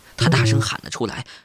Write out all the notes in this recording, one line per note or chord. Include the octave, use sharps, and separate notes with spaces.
A#2
E3
C3
A#2
A2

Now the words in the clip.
他大声喊了出来